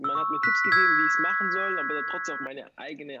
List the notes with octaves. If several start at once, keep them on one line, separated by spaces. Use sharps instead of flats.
E6
C#6
F#6 B6
B6
E6 G#6